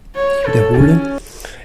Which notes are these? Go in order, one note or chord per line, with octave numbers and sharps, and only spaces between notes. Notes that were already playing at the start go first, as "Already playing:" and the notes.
C#5
A4
C#4